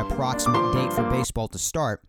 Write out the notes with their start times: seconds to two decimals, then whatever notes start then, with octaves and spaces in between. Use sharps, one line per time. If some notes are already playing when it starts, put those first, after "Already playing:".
Already playing: G2 C6
0.11 A#3
0.33 D4
0.46 D6
0.54 F3 C6
0.75 G2
0.97 A#3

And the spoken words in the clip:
approximate date for baseball to start.